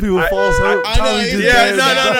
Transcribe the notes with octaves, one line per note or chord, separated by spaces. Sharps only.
F#4
B4
D5
B4